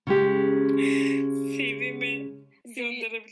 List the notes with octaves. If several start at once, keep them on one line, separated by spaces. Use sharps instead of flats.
C#3 G#3 G4